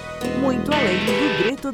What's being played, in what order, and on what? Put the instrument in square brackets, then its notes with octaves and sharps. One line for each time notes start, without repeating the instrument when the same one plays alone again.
[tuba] E1 [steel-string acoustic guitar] B3 C4
[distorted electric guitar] D#3 A3 [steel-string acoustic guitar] D#4
[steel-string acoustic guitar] G4 G#4 B4